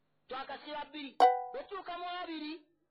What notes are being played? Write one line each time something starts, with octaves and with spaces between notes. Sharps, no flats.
B4 F#5 G5